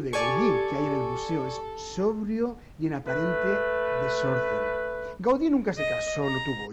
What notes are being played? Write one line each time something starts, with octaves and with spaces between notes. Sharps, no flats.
G4 A4 D5 G#5 C#6
A3 B4
D#5
A#5